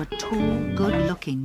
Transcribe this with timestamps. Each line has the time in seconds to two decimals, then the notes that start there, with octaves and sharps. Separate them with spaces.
0.12 G#4
0.40 F#1 D2 D3 D4
0.63 F#2 B2
0.89 C#2 E4 D5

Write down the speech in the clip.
a tall, good-looking